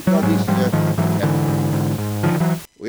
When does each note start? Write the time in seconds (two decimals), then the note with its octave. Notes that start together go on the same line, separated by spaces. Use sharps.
0.07 F#3
0.15 G3
0.22 G#2 F#3 G#3
0.48 G#2 F3 G3
0.72 G#2 D#3 F3
0.97 G#2 E3 F#3
1.22 G#2 D3 E3
1.48 G#2
1.73 G#2
1.98 G#2
2.23 D3 D#3 F3
2.40 E3 F#3